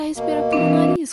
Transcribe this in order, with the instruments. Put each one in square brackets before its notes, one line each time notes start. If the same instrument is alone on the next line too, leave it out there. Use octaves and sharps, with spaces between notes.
[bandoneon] B2 A#3
[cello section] E3 [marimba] C4 D4